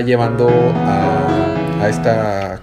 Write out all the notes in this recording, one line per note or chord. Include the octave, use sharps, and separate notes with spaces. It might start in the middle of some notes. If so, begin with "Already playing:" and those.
C#3
E3
B3
C#3
E4
E3
B3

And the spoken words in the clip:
llevando a, a esta